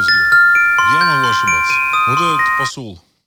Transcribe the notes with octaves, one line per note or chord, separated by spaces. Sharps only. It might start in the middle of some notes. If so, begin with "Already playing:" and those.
Already playing: F6
A6
F6
D7
C6
G6
C6
D7
D#7
D#6
C6
A#6